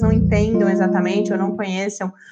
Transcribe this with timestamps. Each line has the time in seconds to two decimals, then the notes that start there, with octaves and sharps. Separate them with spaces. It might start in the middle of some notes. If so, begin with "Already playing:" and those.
0.02 A#1 D#2 A2 E3 G3
0.53 F#3 G#3 F4 D#5